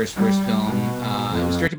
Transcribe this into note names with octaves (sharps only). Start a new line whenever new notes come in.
G3
B2
F2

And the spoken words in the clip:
his first film. Uh, it was directed